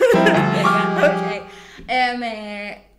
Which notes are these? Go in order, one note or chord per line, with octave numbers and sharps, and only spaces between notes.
F3 G3 C4 D#4 E4 A#4
D2 A4
G4 G#4 C#6 D6 F6